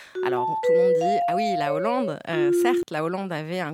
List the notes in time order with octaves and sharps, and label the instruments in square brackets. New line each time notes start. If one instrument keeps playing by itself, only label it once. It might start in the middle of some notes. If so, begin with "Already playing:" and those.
[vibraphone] F#4
A5
B4
F5
C#5
F4